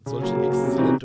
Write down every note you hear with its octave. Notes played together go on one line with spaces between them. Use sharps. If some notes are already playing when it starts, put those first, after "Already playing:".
C#3
F#3 A#3
C#3
F#3 A#3
C3
E3 A3 C4 D#4